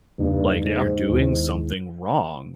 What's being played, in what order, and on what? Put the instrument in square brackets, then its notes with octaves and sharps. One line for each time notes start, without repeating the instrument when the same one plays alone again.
[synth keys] E2 C#3 G3 A#3 D#4 [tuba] G2
[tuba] G#2
[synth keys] D#2 D#3 G#3 B3 E4 [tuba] G#2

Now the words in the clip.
Like yeah. you're doing something wrong.